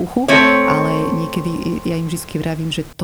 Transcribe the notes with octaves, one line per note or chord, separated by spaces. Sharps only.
A3 C4 C#5